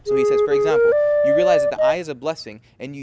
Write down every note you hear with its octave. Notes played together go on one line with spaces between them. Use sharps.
G#4
G#4
A#4
D5
D#5